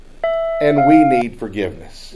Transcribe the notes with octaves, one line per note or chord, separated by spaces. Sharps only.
E5
F5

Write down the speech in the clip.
and we need forgiveness.